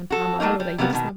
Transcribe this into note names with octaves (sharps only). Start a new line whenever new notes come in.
F#4 A4
F#3 A3 A#3 D#4
G3
C3 G3 A#3 B3
B2 D#3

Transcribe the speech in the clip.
ein paar Mal oder jedes Mal,